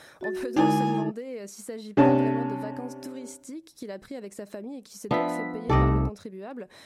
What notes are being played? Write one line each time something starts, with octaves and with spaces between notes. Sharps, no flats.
F#4 A6
D3 G#3 D#4 E4 A#4 G#5
C3 C#4 D4 A5
F3 B3 D4 E5 B6
C2 C3 A3 D#4 G4 A4 D5 D#5